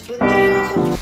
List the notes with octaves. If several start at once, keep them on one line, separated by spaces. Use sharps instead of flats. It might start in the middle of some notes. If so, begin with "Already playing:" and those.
C2 B2 B3 D#4 G4
D3 F3 B3 F4